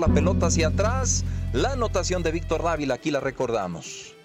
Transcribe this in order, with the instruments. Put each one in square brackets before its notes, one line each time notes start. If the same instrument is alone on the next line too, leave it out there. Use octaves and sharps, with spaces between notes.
[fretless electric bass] F1 F2 F#3 B3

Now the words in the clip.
la pelota hacia atrás. La anotación de Víctor Dávila, aquí la recordamos.